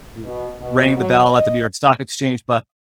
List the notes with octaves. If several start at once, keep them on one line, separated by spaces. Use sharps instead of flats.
B2
B2
F#3
D#5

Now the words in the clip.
You rang the bell at the New York Stock Exchange, but